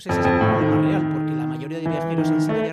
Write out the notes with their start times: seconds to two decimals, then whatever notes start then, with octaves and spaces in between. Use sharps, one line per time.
0.09 F2
0.25 F2
0.41 A2
0.58 D#3
1.86 E3
2.18 D#3
2.49 A3